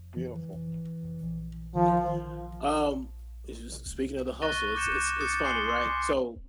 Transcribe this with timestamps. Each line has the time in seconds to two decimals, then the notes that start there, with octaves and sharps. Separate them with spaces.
0.17 E3
1.75 D#3 F3
4.42 C#6 F#6 A6 A#6 D#7 G7
4.75 D6 F#6 G6 C#7 E7
5.21 D6 D#6 G6 A6 C#7
5.44 G#5 C6 C7 C#7 G7
5.67 G#5 C6 D6 C#7
5.89 G#5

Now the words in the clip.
beautiful. Um, speaking of the hustle, it's it's it's funny, right? So